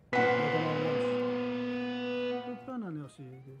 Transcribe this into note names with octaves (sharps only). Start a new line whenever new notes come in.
A#2 B3 B4 C5 F#5 B6